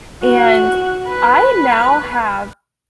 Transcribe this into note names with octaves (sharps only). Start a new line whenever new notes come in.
F#4
B4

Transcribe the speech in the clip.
And I now have